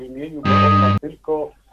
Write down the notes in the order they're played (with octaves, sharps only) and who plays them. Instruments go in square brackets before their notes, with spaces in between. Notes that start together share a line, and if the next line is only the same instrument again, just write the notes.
[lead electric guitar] G2 [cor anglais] D#5